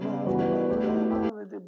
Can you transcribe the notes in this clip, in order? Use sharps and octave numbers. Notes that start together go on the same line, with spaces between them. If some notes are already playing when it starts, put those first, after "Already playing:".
Already playing: C#3 G3 B3
E3 G3 B3 F#4 B4
A3 E4 G4 B4
A3 E4 G4